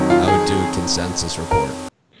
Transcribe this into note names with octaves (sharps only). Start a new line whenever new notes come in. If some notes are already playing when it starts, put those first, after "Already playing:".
Already playing: F2 D#3 F#3
F4
G#4
A#4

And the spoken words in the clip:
I would do a consensus report